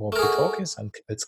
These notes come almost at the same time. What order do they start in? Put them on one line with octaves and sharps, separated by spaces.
A3 A#4 G#4 F#4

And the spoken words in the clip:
Walkie-Talkies. Als